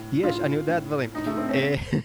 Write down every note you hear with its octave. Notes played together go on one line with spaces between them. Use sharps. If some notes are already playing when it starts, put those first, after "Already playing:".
Already playing: A2
A2 F4
A2
A2 D#4
A3
C4
C#4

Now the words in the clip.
יש, אני יודע דברים. אה,